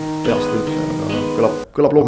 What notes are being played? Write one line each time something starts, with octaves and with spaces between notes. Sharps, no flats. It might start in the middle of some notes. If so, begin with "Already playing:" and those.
Already playing: D#3
G#3 B3
D#3
G#3 B3